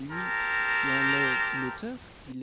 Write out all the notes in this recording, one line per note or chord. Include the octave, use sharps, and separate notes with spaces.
C4 G4 A#4 A5 A#5